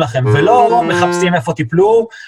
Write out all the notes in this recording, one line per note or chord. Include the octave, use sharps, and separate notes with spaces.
G#2
G#3
F3
E3
F3